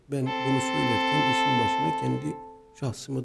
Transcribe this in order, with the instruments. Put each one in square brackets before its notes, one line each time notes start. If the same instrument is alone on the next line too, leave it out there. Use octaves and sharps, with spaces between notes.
[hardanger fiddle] C4 A4